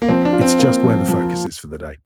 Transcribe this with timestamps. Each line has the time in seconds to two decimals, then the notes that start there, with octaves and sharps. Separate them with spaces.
0.02 A#3
0.09 F3 C4
0.25 D4
0.33 F4
0.41 C4
0.59 A#3
0.84 F3
1.08 F3